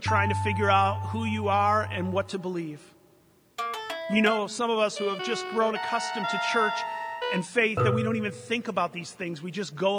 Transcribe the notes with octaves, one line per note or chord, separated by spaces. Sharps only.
G2 A5
A#3
A4
E4
F5
D5
F#4
G#3 A3 A#4 D5
E5 F#5 A5 A#5
F5
B4
G#2 B2 A#4 B4 D#6